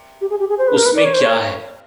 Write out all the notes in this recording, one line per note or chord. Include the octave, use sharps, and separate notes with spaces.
G4
G#4
G4
G#4
C5
B4
A#4
B4
D5
C#5
C5
C#5